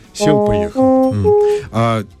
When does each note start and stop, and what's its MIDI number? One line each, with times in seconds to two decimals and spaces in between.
0.21 0.64 56
0.77 1.08 60
1.24 1.56 68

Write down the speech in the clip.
Сел, поехал. Mm. А